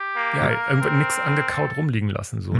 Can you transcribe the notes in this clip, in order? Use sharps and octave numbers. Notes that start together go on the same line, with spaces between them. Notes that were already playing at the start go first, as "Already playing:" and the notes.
Already playing: G4
A#3
A#3 A#4
C4
A#4
A4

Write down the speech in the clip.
ja, irgendwann nichts angekaut rumliegen lassen, so, ne?